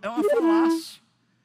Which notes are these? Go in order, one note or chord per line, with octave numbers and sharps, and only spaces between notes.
D#4
G#4
D5
A#4
E4